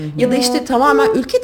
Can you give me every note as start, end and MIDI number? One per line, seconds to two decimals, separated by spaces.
0.21 0.60 59
0.86 1.11 69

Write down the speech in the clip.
ya da işte tamamen ülke